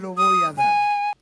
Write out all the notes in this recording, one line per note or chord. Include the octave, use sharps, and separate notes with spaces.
D#6
G#5